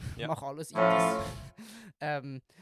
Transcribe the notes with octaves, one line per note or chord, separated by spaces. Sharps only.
A2 F3 A3 C#4 F4